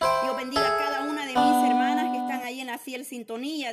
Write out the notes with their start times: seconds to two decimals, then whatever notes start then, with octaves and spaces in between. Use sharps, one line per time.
0.01 E4 C5 G5
0.56 G#4 A4 E5
1.36 B3 D4